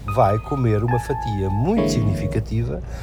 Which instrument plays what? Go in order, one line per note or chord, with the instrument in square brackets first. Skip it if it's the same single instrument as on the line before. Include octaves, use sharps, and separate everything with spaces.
[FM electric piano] D#6
G#5 A5
D3 E3 G#3 A#3 E4 C#5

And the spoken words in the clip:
vai comer uma fatia muito significativa